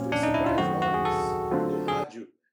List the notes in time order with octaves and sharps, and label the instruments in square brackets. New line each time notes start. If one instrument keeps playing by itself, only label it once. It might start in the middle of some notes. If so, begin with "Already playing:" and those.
Already playing: [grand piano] A#2 F#3 C4 [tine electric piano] C#4
[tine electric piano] D4
D#4
E4
F4
[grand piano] F#2 D#3 F#3 A3 C4 [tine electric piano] F#4
[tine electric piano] F#4
G#4
A4
[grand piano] D3 F#3 A3 C4 F4
[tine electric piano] G#4